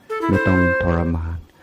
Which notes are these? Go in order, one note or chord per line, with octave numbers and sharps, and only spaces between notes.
A4
E4
C5